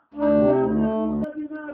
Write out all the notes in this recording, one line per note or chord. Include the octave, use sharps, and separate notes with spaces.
D2 D4
C3
D2
A3
D2